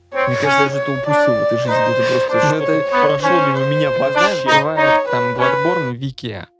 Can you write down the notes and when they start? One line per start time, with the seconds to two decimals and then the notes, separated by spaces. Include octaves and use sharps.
0.15 C4 C#5
0.45 C#4
0.76 C#5
1.07 D4 D5
1.68 D#4 C5
2.31 D4 C5
2.61 C#5
2.92 B3 C#5
3.23 C#4 C5
3.54 C5
4.16 D4
4.47 D#4
4.77 D#4 C#5
5.09 B4
5.40 C#4 B4